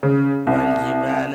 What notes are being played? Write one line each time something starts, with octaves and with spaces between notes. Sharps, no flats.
C#3
C2